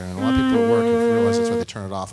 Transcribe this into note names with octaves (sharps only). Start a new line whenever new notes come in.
C4
A#3